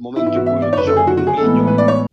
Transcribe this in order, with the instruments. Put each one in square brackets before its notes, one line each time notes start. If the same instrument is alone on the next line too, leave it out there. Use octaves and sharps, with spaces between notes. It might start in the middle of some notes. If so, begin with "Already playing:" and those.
[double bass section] G#2 E3 B3 [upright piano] E4
[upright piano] E4
F#4
E5
D5
C#5
[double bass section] F#1 F#2 D3 [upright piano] B4
[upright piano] A4
G#4
F#4
F#4
G#4
[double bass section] A1 A2 E3 G#3 B3 [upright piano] A4
[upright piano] B4
D5
C#5